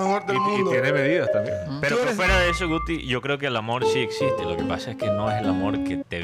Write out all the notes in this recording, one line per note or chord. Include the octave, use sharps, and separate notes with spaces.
G5
C6
G4
C5
C#5
D#5
A#1 D6 C7
A4
C5
G#4
C4
D#5
F#5
C#4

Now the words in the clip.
amor del y- y mundo. tiene medidas también. Pero Tú por eres- fuera de eso, Guti, yo creo que el amor sí existe. Lo que pasa es que no es el amor que te